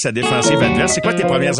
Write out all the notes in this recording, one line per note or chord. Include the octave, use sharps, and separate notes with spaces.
A3 F#4 G#4
E3 A3 A#4 C#5
D#2 G3 F#4
D#5 B6
F3
B4 C5 F5